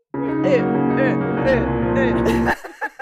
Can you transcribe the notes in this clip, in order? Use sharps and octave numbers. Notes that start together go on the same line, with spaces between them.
C#3
D#4
F#3
A#3
C#3
D#4
F#3
A#3
C2
C2
A#2
F3
C2
C2
A#2